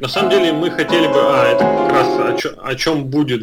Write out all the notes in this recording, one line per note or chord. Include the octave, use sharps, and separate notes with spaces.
F5
D#3 G#3 C4 E5 F#5
D#3 G#3 C4 B4 C#5
C5
B4 C#5
B4 C#5
D#3 G#3 C4 F#4 G#4
F4 G4
F#4
F4